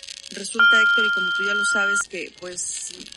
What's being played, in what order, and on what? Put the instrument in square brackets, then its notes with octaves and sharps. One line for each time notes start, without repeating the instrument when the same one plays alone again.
[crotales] F6